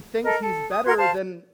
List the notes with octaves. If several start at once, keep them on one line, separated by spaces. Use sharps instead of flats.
A4 A#4 D#5
A4
D#6
F#4 A#4 C6 G#6
C5 F5 A5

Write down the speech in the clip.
thinks he's better than,